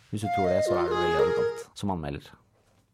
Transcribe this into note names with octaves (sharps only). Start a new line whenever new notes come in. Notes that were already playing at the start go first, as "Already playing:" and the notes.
F5
D#5
F4
A#4
G#4
A#4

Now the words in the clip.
Hvis du tror det, så er du veldig arrogant som anmelder.